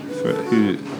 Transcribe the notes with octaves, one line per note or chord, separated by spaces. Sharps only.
B4
A4
F#4